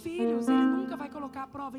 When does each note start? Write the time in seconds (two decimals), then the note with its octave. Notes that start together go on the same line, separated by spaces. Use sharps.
0.18 A#3
0.47 C4